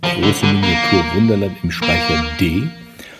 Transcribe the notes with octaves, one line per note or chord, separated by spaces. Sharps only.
F3
D3
D3
A#3
A#3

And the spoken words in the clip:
große Miniatur Wunderland im Speicher D